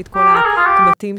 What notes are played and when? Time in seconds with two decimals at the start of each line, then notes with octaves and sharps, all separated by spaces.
0.15 G4
0.35 A#4
0.46 G#4
0.57 F4
0.66 G4